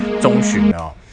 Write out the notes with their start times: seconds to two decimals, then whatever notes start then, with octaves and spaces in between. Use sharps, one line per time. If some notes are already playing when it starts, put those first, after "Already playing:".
Already playing: G#3 A#3